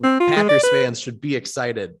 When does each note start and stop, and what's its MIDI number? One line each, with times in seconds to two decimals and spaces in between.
0.03 0.17 60
0.20 0.36 65
0.36 0.47 56
0.49 0.61 74
0.63 0.85 71